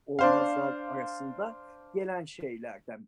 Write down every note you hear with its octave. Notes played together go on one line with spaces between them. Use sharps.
D4 C5 F5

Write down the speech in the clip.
olmazlar arasında gelen şeylerden